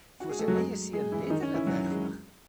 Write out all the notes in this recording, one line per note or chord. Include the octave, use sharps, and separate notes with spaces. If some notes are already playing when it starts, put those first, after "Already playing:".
F#4 F#5
G#3 G#4
A3 A4
F#3 F#4
G#3 G#4
G#3 G#4
E3 E4
D#3 D#4
C#4
E3 E4
F#3 F#4
G#3 G#4